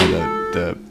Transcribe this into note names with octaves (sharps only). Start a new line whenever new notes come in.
A4